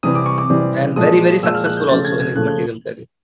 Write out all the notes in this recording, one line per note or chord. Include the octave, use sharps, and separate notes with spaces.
C3 E3 G3 C4 D#6
D6
C#6
D6
C3 E3 G3 C4
A#2 F3 G#3 D#6
A#2 F3 G#3 E6
F6
F#6
G6
C#3 F3 A3 C#4 A6
G#6
G#6
C#3 F3 A3 C#4 F#6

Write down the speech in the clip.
and very, very successful also in his material career.